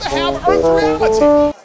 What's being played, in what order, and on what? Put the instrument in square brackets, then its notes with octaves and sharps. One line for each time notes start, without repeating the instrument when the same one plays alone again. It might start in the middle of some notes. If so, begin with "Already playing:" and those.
[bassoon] C#3
E2
E3
D#3
A3
D4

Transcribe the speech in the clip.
to have earth's reality.